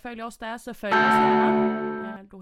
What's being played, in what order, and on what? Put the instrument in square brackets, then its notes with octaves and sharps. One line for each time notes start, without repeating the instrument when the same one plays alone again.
[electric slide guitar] A3 F#4 A5 [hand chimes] E6 G6